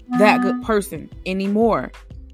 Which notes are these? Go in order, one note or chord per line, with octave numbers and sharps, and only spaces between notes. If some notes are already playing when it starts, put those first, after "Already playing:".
B3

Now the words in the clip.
that good person anymore.